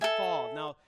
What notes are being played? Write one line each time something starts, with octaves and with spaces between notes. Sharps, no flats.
A4 E5 G#5